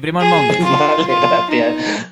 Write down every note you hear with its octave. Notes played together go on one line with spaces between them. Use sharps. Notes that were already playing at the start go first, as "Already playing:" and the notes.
G#4
F4
F4
D#4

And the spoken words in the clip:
primo el Monger. sí. Vale, gracias.